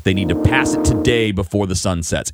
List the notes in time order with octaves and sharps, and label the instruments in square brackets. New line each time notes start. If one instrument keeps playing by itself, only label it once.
[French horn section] F2 D3 F3 A#3 D#4